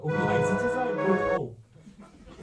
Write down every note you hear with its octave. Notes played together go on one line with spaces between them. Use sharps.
G#2 B4
E3
G#2
E3 C#5